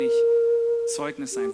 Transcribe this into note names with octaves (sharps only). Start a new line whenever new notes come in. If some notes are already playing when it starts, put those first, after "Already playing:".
Already playing: A#4
G4